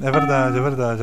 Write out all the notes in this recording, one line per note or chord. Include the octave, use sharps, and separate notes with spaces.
C#4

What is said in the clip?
é verdade, é verdade.